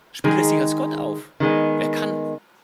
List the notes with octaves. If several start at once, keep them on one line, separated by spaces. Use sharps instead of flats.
D#3 G#3 D#4 G#4
D#3 G#3 B3